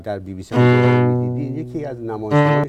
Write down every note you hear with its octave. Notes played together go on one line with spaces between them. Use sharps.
B2
D3